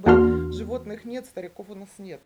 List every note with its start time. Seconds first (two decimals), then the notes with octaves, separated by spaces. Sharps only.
0.06 E2 A#3 D4 F#4 C6 F6